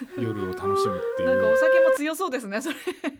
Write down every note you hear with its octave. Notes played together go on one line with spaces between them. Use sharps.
F#4
F#4
G4
C5
A#4
C5